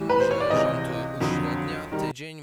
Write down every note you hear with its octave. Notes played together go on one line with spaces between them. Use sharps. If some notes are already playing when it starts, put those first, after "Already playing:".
Already playing: A2 E3 G3
B4
C5
C#5
D5
C#2 C3 E3 D#5
F2 D3 F#3
D#3 G3